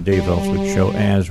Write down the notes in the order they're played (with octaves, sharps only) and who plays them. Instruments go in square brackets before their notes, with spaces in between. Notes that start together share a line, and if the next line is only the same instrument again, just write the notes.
[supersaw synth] G3